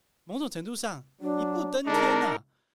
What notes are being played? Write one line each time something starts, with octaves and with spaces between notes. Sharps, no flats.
F#3 D4
D3 G#3 D4 D#4 A#4 A5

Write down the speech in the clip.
某种程度上一步登天呐、啊。